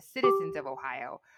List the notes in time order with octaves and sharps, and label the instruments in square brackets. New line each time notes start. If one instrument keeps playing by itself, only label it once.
[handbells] G4 D6